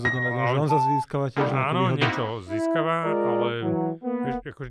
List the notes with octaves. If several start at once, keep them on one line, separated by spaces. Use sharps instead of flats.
A#6
A5
A#2 D3 D#3 G3
A#3 C4 D#4 E4 F#4
E4
G#3 F4 A#4 D5 D#5
E3 F#3
A#3 B3